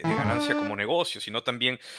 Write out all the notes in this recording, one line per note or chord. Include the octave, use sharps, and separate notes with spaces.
E3
A3
C#3
G#2
D4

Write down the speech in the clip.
ganancia como negocio, sino también